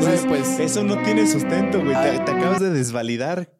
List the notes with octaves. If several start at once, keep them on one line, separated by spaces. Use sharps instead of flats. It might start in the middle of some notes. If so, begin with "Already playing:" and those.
Already playing: G2 D#3 F#3 C4
B2 G3
D#4
F#2 E3 G3 C4
E4
B2 F#3 F#4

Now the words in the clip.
Güey, es- pues- Eso no tiene sustento, güey. Te, Ah. te acabas de desvalidar.